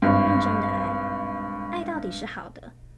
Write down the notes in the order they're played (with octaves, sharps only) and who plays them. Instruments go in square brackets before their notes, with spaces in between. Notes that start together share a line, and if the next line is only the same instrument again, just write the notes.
[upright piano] G#1 G2 [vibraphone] F5 B5 C#6